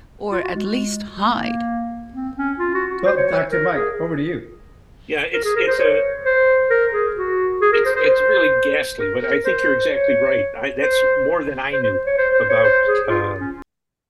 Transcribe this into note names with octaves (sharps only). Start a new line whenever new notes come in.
F4
F#4
G#3
G#3
A#3
C4
C#4
F4
F#4
F#4
C5
C#5
C#5
A#4
G#4
A#4
G#4
A#4
C5
C#5
C5
A#4
G#4
F#4
G#4
A#4
C5
C5
C5
A#4
A#4
C5
C#5
C5
C5
C5
C#5
C5
C5
C#5
C5
G#4
F4
C#4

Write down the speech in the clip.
or at least hide. Well, Dr. Mike, over to you. Yeah, it's it's a it's it's really ghastly, but I think you're exactly right. I, that's more than I knew about uh,